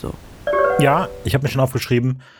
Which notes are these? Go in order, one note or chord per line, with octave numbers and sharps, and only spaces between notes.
D5
G4
C#5
B4
F#5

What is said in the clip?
So. Ja, ich habe mir schon aufgeschrieben,